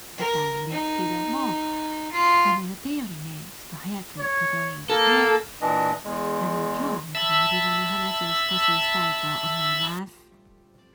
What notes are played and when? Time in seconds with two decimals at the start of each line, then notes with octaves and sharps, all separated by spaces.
0.18 A#4
0.71 D#4
2.12 F4
4.19 C#5
4.90 A#3 A4
5.61 A#2 E3 D4 D#5
6.04 E2 G#3
7.15 E5 A5 B5 E6